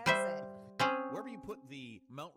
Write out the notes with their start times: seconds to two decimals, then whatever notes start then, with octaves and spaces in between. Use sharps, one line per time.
0.06 G3 C5 E5
0.79 C4 C#4 G#4